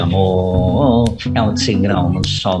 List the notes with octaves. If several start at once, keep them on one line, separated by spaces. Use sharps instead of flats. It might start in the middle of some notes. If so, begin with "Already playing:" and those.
Already playing: G2 D3
E2 B2 C4
B3
A#3 C4
F#2 C#3 B3
C4
B3
C4
A3 B3
G2 D3 B3 C#4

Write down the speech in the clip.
amor. É o Tigrão no show